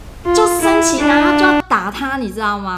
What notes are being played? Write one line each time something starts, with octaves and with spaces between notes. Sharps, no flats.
F4
E4
D4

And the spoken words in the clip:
就升旗啦，然后就要打他，你知道吗？